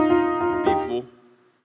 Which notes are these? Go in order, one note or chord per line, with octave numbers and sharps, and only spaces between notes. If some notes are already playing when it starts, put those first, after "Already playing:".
Already playing: D#4 F4
F4
F4
F4
G4